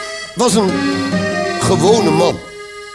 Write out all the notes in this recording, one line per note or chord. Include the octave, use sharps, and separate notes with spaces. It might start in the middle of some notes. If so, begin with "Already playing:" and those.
G3
C#4
G#2
G3
F4
A#2
G#3
G4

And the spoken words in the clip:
was een gewone man.